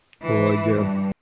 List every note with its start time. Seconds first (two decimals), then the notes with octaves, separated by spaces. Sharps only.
0.22 E3
0.72 G2